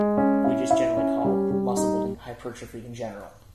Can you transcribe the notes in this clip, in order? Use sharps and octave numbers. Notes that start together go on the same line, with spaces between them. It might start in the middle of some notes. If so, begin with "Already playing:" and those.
Already playing: G#3
C#4
E4
E4
C#4
G3
G3
D#4